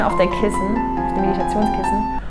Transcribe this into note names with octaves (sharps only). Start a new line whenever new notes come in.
F3 C6
B5
C3
B5
C3
A5
F3 G#5
G5
F3
G#5
C3
G5
C3 A5